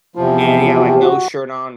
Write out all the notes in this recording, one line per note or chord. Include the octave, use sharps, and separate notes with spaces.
E2 C3 F3 F4
F4
F#4
G4
F#4